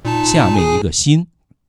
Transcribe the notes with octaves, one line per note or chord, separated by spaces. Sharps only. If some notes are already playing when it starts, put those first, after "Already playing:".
A#2 D#4 A5
G#4 G#5